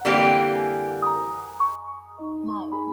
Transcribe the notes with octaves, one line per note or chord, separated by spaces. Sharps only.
D3 E3 G3 A#3 C4 G4